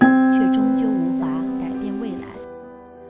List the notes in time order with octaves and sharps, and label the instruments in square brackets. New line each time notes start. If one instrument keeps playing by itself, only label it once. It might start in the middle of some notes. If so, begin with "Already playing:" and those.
[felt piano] C4 G#6